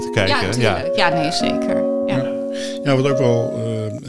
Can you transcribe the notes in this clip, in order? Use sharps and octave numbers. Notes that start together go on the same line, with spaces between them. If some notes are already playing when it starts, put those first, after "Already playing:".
Already playing: B3 F4 G#4 A#5
C#5
F5
A#3 C#4 F#4 D#5
C#5
C#5
D#5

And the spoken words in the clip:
te kijken. ja, natuurlijk. Ja, nee, zeker. Ja. Ja. Ja, wat ook wel, eh,